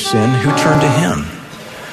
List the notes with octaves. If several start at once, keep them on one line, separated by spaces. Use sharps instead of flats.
G4
B2 D3 D#3 C#4 D4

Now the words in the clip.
sin who turn to him.